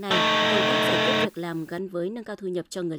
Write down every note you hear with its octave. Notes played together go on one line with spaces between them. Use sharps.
A3 D#4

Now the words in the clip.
nay, công tác giải quyết việc làm gắn với nâng cao thu nhập cho người